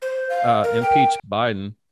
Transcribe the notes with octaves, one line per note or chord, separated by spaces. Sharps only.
C5
F5
A#4
G5